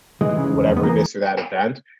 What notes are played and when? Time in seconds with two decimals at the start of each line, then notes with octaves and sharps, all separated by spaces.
0.21 E3 G#3
0.37 C#3
0.53 E2
0.68 E2
0.77 B3
0.83 E3 A#3